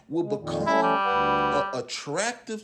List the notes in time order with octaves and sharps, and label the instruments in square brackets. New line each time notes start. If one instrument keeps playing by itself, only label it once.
[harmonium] G#3
F2 A#2 D#3
[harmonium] A3 C#4 [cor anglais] E4
[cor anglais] G3
[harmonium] D2 B4 F#5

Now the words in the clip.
will become uh, attractive